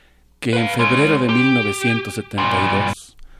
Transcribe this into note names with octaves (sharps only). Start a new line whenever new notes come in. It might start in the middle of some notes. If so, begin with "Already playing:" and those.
B4 F5
G#3 C#5
G4
G2 A#2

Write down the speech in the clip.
que en febrero de 1972,